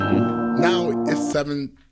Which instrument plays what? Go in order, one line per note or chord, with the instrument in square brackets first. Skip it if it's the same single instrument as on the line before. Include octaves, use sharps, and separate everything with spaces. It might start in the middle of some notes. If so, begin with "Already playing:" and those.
Already playing: [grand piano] E6 G6
[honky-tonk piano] A#2
F4
D4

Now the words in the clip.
Mm-hmm. Now it's seven